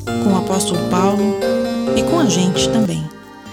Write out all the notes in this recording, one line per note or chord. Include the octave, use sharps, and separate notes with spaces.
A#2 F5
G#3
G#3
A#1 D5
G3
G3
A#3 C5
A#3
C3
G#3
D#3
C3